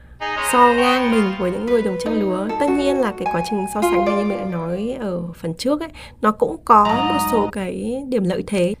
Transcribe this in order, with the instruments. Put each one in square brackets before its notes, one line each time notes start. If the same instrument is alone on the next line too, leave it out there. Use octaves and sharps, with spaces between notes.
[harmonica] D#4 G#4
G#3 C#4 D#5
C5 A#5
C5 G5 C#6
B3
F4
[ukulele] B4
D#4
A4
F#4
G#5
F4
D5
[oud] G#2 F#3 [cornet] D#5 [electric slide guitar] A#5